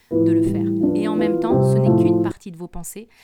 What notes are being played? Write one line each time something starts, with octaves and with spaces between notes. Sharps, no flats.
A2 F3 B3 E4 B4
A2 E3 G3
F3 B3 D4 F4
E3 B3 F4
C3 G3 C4 G4
A2 F3 A3